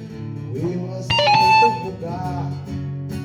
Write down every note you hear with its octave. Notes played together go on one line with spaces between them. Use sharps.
A#5
D5
G#5
A5